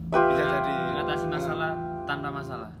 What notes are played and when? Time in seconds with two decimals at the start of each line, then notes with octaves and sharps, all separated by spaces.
0.12 F4 G4 B4 E5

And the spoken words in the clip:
bisa Menga- jadi mengatasi masalah tanpa masalah.